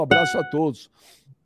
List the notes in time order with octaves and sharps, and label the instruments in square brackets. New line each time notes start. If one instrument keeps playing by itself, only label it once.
[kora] F#5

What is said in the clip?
abraço a todos.